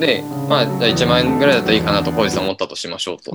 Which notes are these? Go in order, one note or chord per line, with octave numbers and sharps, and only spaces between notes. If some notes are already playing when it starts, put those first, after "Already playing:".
Already playing: A2 G3 D4 A4
D3
C#3
A3
F#3
E2
D3
A3
F#3
E2
D3
B3
G3